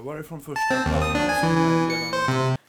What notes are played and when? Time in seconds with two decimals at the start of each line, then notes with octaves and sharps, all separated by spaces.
0.56 A5
0.71 C4
0.86 D#2
1.02 D#6
1.15 D4
1.29 G#5
1.43 E3
1.56 E3
1.90 C#7
2.13 C5
2.28 C3